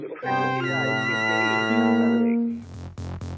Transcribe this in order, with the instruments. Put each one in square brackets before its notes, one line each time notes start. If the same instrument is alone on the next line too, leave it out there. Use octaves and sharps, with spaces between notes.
[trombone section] G2 B3 [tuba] C3 [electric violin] C5 G5
[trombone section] A2 [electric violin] F6 B6
[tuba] A#3